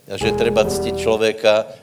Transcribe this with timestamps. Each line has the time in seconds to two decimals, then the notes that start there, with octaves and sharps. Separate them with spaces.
0.21 E1 G#4
0.63 E2 B2 G3